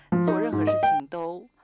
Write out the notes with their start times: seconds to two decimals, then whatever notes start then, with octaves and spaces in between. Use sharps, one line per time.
0.12 F3
0.28 D#4
0.52 G#2
0.67 D#5
0.83 G5